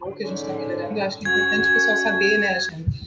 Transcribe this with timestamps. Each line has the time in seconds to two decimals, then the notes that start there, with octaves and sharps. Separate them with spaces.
0.23 G#2 D3 C#4
1.25 C#4 F#4 G#6